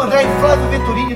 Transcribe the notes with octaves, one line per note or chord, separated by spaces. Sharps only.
B2 F#3 B3
B5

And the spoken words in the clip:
André e Flávio Venturini